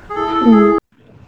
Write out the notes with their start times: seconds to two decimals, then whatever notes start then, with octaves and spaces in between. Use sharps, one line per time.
0.10 G#4
0.15 E4 A4
0.34 A4
0.52 E4 G#4